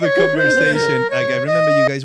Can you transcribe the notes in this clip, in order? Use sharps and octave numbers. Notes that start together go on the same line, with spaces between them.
D#5
C#5
C5
A#4
C#5
D#5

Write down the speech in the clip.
the conversation. Like I remember you guys